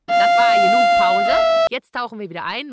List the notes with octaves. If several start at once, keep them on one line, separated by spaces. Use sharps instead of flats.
F5
E5